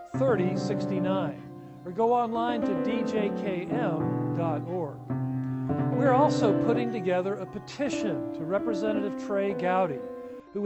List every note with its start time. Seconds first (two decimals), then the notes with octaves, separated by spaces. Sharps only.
0.14 C3
0.28 D3
0.37 G3
0.41 F#3
0.55 C4
0.70 D4
0.96 D4
2.35 E4
2.49 D4
2.62 C4
2.76 B3
2.90 A3
3.17 F#3
3.44 E3
3.68 E3
3.71 D3
4.00 B2
5.10 C3
5.69 D3
5.78 C3
5.92 B3
6.06 C4
6.19 D4
6.41 D4
6.47 E4
6.74 F#4
7.85 E4
7.93 D4
8.01 E4
8.40 D4
8.58 E4
8.68 D4
8.87 D4
8.95 C4
9.50 B3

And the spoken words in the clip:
3069, or go online to djkm.org. We're also putting together a petition to Representative Trey Gowdy, who